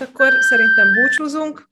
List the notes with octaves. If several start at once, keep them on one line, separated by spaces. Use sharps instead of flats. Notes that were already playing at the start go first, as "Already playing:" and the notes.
G6
A6